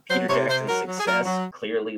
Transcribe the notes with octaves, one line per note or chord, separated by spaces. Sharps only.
F#3 C5
C3 C#5
C3 C5
F#3 A#4
F#3
G#4
F#3 A#4
F#3